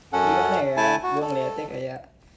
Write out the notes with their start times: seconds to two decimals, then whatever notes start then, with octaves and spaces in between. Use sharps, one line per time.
0.13 F#2 C#4 A4 F#5
0.77 A3 E4 G#5 A5
1.03 F#4
1.22 A4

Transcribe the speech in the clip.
gimana ya gue ngelihatnya kayak